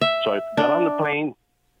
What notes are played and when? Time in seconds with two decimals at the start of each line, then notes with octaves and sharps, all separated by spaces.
0.01 E5
0.57 D4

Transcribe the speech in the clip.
so I got on the plane,